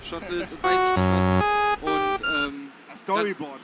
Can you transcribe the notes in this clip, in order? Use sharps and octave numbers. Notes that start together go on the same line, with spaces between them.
F#4
F#2
G#4
G4
F6